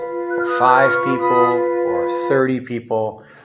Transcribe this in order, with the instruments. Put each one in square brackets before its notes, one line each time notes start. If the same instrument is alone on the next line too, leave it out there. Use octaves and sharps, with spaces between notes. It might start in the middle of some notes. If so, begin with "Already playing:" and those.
Already playing: [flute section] F4 B4
F#6
F6
D#6 F#6
F#6
C#6 F6
B5 D#6